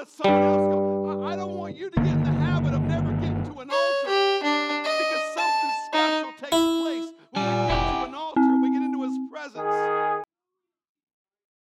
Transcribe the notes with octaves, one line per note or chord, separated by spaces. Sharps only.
G2 G3
G1 D3 D#3 A#3
C#5
G4
D4
D#5
A5
D#4
E4
A#2 G3 F#5 G#5
F1 E4 G4
C4
D#3 G#4